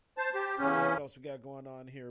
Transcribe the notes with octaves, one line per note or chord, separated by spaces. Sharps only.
C5 A5
G4
E2 C#3 C#4